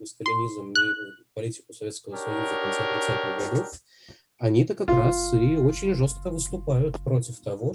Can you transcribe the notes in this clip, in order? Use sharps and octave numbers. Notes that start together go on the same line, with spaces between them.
C6
F#6
D4 D#4 F#4 G4 A#4 C#5
F#1 F4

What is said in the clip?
ни сталинизм, ни политику Советского Союза конца 30-х годов, они-то как раз и очень жестко выступают против того,